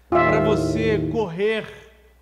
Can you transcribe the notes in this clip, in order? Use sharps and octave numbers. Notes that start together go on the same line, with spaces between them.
D#2 A2 F4 E5